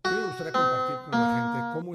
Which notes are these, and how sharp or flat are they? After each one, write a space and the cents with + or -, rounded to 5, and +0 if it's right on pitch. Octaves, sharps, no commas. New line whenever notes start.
F#4 +10
C4 -35
A#3 +15